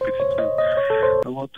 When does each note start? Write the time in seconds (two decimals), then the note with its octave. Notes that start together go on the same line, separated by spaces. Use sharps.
0.01 C5
0.20 C#5
0.39 D#5
0.58 D#5
0.77 C#5
0.90 A4
1.03 C5